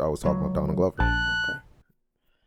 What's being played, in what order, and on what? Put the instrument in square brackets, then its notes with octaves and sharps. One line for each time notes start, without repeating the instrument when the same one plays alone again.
[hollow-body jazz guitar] C#2 F#3
[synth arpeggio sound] A#1 [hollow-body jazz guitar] A5 [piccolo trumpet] F#6